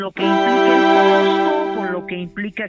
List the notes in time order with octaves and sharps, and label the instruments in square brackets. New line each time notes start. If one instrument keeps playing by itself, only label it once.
[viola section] G3 E4 G5